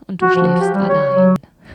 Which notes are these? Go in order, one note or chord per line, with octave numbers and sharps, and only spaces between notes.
F#4
F3
G4
G3
C#5
F#3